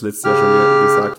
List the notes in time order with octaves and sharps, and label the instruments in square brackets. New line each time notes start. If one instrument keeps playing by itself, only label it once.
[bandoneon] C#3 G4 F6